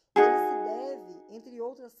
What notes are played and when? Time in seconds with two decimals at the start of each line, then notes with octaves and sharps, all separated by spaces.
0.16 D#4 F#4 G#4